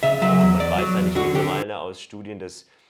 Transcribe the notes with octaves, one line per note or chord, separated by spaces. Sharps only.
C#3 E5
F#3 E5
E2
E2 D5
F#3
E2
D3 F#4
D3 G4